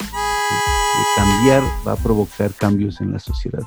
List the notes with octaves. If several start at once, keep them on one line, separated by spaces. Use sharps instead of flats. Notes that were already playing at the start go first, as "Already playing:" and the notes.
G#4 B5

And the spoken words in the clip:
cambiar va a provocar cambios en la sociedad.